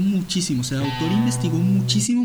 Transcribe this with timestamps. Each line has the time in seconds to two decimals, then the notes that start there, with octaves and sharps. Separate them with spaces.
0.81 B2 A5